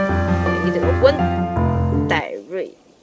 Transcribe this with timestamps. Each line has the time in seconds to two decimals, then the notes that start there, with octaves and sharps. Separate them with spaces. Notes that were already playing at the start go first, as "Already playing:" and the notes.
Already playing: G3 D5
0.09 F2
0.28 F3
0.46 F3 D5
0.64 F3
0.82 F2
1.01 F2
1.19 F3 F5
1.38 F3
1.56 F1
1.74 F1
1.92 D3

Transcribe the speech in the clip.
雷德温、戴瑞、